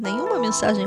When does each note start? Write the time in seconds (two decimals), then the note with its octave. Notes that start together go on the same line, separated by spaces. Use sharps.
0.04 E3 A#4
0.20 A3
0.26 A4
0.34 E3
0.49 C4
0.64 A3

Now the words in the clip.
nenhuma mensagem